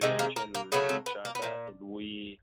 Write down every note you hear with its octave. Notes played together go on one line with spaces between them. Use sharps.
C3 D#3 G#3 A3
A#3
A#3
A#3
C#3 F#3 A3 B3
C4
B3
A#3
B3
A#2 F3 A#3